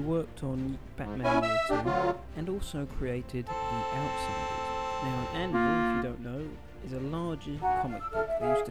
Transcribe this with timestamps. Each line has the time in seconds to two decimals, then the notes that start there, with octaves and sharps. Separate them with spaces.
1.02 G#2
1.24 C#4 E4 G#5
1.42 E5 E6
1.70 D4 G4
1.85 D2 F#3 F4
3.48 C4 A4
5.52 A#3 F4
7.61 F#4 F#5 G#5 A#5
7.87 F5
8.00 E6
8.12 A4 E5 F6
8.26 E5
8.39 G#4 E5 F5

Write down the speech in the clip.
worked on Batman Year 2 and also created The Outsiders. Now, an annual, if you don't know, is a larger comic book. They used to